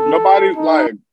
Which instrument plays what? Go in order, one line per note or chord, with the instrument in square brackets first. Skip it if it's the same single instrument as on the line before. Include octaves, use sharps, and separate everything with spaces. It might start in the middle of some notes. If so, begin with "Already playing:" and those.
Already playing: [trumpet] A4
D#4